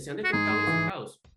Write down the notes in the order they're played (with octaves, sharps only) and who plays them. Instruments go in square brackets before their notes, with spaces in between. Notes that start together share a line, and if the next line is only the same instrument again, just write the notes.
[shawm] F#4
[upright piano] G#2 [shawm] G#4
[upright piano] G#3
E3